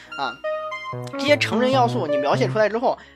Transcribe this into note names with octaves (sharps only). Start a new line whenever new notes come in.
F6
D#5
C6
B2
C#4
A2
A3
B2
D5
C3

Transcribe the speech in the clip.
啊，这些成人要素你描写出来之后。